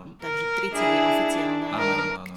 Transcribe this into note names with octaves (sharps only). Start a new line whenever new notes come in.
A#4
D4 E4 G#4
D4
A#4